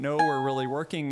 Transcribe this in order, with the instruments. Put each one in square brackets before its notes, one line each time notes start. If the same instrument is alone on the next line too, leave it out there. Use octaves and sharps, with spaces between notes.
[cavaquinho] G#5